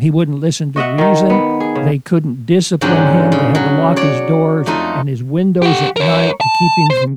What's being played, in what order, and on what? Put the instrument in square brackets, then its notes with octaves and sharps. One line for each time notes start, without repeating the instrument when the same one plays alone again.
[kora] F#4 D#5 E5 F#5
D#3 D#4
B3
G#4
C#3
[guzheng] G#2 D3 F#3 G3 C4 C#4
C#3
F#3
C#5 D5
F2 A3 D#4 F4
[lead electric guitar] G4 F#5
A#4 C#5
A5
C5